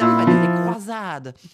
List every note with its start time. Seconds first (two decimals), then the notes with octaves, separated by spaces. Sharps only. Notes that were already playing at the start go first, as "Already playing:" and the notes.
Already playing: A#2 E4
0.27 F3